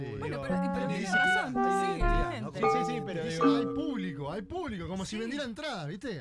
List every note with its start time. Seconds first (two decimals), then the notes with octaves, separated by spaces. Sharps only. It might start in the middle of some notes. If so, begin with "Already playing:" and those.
0.49 F#3 C#4
1.13 F#5
1.56 B3 G4
2.01 D1 F4
2.63 A4 G5
3.41 C#4 A#4 D6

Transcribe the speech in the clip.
digo, Bueno, pero, pero hay tiene identidad, razón, hay una sigue identidad, ¿no? vigente. Sí, sí, sí, pero Dice, digo- hay público, hay público, como si Sí. vendiera entradas, ¿viste?